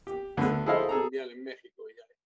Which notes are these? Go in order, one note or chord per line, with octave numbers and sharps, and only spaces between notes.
G4
D2 D3 A3 B3
E4 G#4 A4 C5 D#5 F5
G#4 A4 A#5